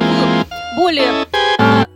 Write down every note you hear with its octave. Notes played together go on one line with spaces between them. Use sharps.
E3 G#3 A#3 C4 F4
F5
C#4 E4 A4 D#5
G4 G#4 B4 C5 G#5
A2 G3 A3 C4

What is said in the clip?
в более а,